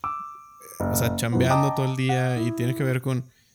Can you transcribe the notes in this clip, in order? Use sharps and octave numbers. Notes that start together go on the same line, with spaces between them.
D6 E6
F#1
F#2 C3 E3 F3 B3
D#5 G5 A5 A#5 D6 D#6
F#5
E4